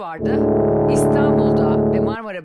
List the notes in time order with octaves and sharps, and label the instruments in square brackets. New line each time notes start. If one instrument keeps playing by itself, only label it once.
[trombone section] D2 A2 D3 G#3